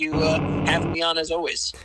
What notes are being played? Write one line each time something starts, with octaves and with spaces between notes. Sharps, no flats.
G#1 F#2 D3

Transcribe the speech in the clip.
you uh, having me on as always.